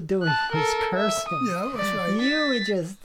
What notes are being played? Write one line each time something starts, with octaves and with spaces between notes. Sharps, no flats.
A5 F#6
A4 A#4
E5
D#6
D5
A6 B6